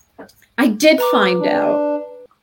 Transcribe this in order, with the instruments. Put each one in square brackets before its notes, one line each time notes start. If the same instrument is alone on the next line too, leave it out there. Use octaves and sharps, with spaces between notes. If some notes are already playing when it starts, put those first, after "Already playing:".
[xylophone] B4 A#5 D6
[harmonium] D4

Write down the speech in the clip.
I did find out.